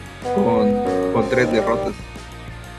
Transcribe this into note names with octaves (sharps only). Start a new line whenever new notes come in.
B3
F#2
C4
D#2
G3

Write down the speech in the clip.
con, tres derrotas.